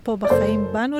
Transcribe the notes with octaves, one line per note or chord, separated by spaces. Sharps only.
D5
F#1 A4 C5